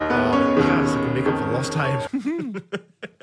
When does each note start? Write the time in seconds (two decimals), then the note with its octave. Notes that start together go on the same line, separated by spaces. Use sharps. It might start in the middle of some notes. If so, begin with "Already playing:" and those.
Already playing: D#2 D#3 D#4 D#5
0.10 B3 B4
0.33 C#4 C#5
0.57 D#2 D#3
1.26 F2 D#3
1.84 C#5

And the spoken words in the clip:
oh yes, I can make up for lost time.